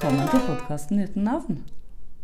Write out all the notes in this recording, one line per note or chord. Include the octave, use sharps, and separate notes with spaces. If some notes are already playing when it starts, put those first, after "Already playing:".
D3
C4
F4
D#4
B3